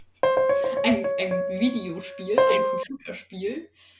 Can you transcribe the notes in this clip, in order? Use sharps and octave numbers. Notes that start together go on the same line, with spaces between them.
C5
C5
C#5
C5
C#5
C#5
C#5
C5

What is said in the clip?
ein, ein Videospiel, ein Computerspiel,